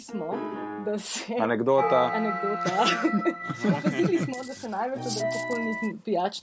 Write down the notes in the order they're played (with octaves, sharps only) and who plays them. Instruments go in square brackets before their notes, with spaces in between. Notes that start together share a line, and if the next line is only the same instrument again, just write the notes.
[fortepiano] A#3
D3 G#3 A3 D#4 B5
G#2 G#3
[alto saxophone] F3 [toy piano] A4 G#5 [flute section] E6 [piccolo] B6
[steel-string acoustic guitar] B2 D#4 G5
[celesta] E5 [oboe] B5